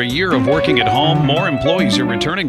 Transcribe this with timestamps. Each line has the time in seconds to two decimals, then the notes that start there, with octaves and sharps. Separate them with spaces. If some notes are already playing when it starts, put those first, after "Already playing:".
0.32 C4
0.47 C#5
0.67 F#4
0.81 F#5
1.04 D3
1.24 C3
1.37 E5
1.66 C#5
1.79 G3
1.93 D4
2.09 F4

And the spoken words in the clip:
a year of working at home, more employees are returning